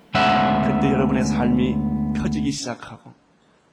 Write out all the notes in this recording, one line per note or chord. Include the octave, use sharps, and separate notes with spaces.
D2 G#3 B3 C#4 E5 F#5